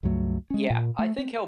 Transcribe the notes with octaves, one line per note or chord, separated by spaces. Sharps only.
C#2 G2 F#3 A3
G#3 C#4
A#2
A3
C4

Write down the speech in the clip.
Yeah, I think he'll